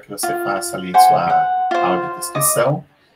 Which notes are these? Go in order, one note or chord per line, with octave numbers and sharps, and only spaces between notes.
F4
C5 F#5 G#5 C6
F#5
F4 C5
D#5 D6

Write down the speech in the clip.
que você faça ali sua audiodescrição